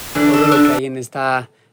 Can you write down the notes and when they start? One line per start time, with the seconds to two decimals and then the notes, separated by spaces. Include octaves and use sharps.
0.15 D3 E3 D4
0.34 A4
0.52 D4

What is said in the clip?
todo lo que hay en esta...